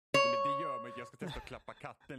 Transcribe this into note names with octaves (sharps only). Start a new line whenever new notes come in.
C#5